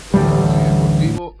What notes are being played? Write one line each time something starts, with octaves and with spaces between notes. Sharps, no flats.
A1 D2 G3